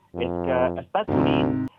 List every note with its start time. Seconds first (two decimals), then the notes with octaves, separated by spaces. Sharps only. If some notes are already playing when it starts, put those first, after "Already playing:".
0.14 F2
1.08 D2 G#2 C3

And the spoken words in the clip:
és que Estats Units